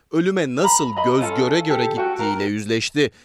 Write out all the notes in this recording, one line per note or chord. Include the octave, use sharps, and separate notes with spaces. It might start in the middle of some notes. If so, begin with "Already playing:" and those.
A#5 B5
D#5 B5
C#4 F4 A4
G4 A4
C#4 F#4 G5
A#4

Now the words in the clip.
ölüme nasıl göz göre göre gittiğiyle yüzleşti.